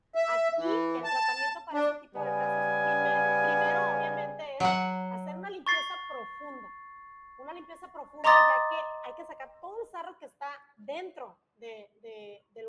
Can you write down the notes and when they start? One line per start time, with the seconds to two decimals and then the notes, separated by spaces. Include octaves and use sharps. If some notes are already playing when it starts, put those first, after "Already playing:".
0.15 E5
0.57 E3
1.04 A5
1.73 D4
2.15 C#3 G3 B3 G#5
4.60 F#3 F#5
5.67 C#6 A6 C7
8.24 D#5 A#5 C6 D6 D#6 A6